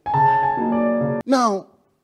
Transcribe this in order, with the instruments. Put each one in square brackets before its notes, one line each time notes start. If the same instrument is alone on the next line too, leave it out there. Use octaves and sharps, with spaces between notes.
[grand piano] G#5
[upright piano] C#3 [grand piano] A5
[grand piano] G#5
[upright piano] F#3 A#3 D#4
[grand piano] D5
[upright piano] C#3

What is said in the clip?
Now,